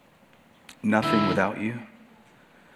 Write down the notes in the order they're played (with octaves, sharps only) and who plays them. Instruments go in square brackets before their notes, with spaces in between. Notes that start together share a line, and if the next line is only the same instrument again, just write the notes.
[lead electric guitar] D3 E3 [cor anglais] E4